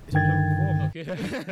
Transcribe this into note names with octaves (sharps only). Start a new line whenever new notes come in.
G2 D3 D#3 G5 G#6 A6